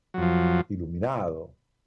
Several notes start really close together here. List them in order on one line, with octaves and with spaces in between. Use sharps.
F#3 F2 F3